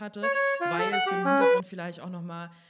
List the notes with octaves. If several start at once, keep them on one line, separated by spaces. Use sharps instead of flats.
C#5
C#5
F4
A4
F#5
G4
C#4
B4